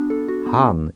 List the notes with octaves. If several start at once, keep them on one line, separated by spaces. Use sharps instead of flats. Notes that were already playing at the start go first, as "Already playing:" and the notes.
Already playing: B3 D4 F#4
A4
F#4
B3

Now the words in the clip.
Han